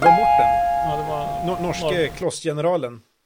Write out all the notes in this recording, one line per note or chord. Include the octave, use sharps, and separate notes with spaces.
F5 G#5